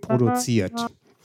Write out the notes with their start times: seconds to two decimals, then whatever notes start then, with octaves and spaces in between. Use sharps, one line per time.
0.09 A3
0.25 B3
0.68 A#3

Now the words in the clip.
produziert,